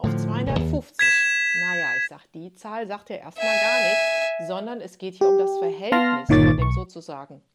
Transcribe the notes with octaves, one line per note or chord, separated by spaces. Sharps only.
A2 D3 F3
D#1 G#1 C#3
D#2
G#6 B6 E7
E5 G#5
G4
B3 F5 A5 C6 F6 A#6
G1 A#2 D#3 C#5 D6 A6
B1 C#6